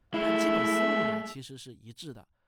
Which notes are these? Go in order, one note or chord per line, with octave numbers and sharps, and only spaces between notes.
G#3 A3 E4 E5